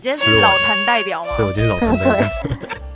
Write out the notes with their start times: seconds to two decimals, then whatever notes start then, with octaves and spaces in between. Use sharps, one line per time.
0.20 C#5
1.24 D5
1.58 D#5
1.92 E5